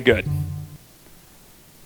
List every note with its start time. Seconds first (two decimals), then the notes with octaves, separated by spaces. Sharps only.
0.12 F#2
0.26 D3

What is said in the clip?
good.